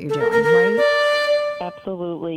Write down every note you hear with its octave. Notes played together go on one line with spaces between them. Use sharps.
A4
A#4
A#4
A#4
D5